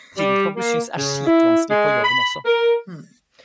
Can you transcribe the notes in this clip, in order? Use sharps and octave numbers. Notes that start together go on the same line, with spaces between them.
G3
A#3
C#3
E4
G#3
B5
A#4